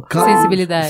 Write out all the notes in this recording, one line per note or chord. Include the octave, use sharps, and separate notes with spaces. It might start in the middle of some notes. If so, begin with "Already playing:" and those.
B3 F4 A4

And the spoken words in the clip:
Sensibilidade.